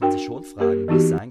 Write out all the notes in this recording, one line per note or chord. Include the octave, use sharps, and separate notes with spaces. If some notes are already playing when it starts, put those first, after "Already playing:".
D4 F#4 A#4 G5
A#3 G4 A#4
E3 B3 D#4 F#4 G4